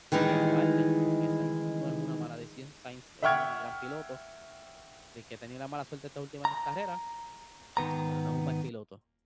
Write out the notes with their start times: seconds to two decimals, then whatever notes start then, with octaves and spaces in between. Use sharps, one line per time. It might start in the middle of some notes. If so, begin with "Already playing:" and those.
0.12 D#3 E3 G3 G#3 D#4
3.22 E5 F#5 G5 C#6 F6 G#6
6.45 A#5
7.77 G#2 D#3 B3 A#5